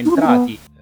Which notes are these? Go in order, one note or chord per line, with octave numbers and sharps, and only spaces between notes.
D#4
F4
C#4
D#4
B3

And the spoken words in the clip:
entrati